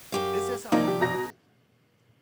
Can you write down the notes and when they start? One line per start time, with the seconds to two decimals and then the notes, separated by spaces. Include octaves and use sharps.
0.12 F#2 G4 F5
0.72 C3 F3 A#3 D#4 D5
0.88 G4
1.00 B2 A#5 A#6